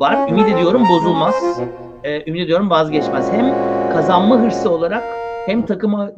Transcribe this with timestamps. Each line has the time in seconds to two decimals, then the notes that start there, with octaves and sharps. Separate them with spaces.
0.09 C#4
0.25 A#2
0.38 A4
0.49 C4
0.71 C3
0.84 A#5
0.99 G#3
1.12 C#4
1.26 C5
1.42 F4
1.55 B2
2.89 A#2 G#3 A#3 C4 C#4 F#4
4.93 A#4 F5
5.50 D2 G#2 E3